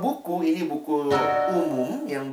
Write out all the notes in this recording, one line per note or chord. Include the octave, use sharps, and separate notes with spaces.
D4 F#4 A4 A#4 C#5 D#5